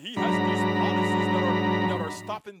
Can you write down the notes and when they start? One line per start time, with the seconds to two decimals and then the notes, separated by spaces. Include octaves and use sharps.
0.17 G#2 F#3 D4 A#5 B5